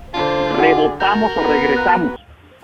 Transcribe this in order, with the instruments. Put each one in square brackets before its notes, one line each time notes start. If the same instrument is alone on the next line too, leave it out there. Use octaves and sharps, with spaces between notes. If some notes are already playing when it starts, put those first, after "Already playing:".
[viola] D3 D5 [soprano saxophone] F4 [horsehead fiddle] C5 A5
[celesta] F#4 F#5 [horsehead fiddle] G#4
[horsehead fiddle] F#4 [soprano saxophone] A#4 [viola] A5 [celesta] G6
[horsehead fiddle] B3 F#4 [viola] B4 A#5
[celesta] F#6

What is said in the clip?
rebotamos o regresamos.